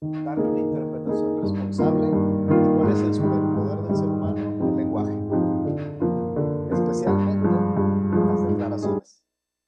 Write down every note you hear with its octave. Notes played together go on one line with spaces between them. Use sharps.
D#3
A#3 D#4 G#4
D#3
A#3 D#4 G#4
G2
D#3 A#3 F4
G2
D#3 A#3 F4
G#2
D#3 G3
G#2
D#3 G3
G#2
F3 C4 D#4 G4
G#2
F3 C4 D#4 G4
D3
F3 A#3 F4
D3
F3 A#3 F4
G2
F3 G#3
G2
F3 G#3
G#2
G3 D4 G#4